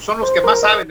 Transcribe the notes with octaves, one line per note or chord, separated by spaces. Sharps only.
C5
A#4
D#5